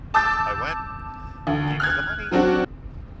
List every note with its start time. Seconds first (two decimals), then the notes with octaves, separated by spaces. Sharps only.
0.14 A5 D6 E6 G6 A6
1.47 D2
1.80 F6 F#6 G#6
2.31 F#3 C4 D4 F#4